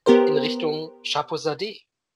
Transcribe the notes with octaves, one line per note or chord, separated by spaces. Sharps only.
B3 G4 A#4 C5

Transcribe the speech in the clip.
in Richtung Chapeau-Sadeh,